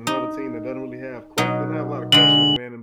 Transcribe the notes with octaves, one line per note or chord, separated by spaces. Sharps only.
D#4
B2 F#3 D#4
D3 G#3 F#7